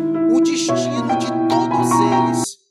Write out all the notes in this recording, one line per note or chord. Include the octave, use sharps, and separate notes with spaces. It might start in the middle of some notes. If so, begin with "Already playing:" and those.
Already playing: D#3 G#3 E4
E4
E4
B2 C#5 E5
A#3
D#5 G5
E4
B2 G5 A#5
G#5 B5
B2
A#5 C#6
E4
G5 A#5